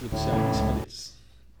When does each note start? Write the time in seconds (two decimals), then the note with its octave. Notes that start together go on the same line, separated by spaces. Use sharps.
0.12 D2 A2
0.32 C#3 E3
0.54 C#2